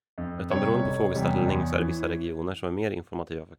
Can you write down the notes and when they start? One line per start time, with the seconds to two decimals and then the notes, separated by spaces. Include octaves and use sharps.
0.18 F2
0.50 C3 G3 C#5
0.82 F1
1.15 E2 C3 G3
1.47 E2
1.79 E3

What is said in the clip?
Utan beroende på frågeställning så är det vissa regioner som är mer informativa för att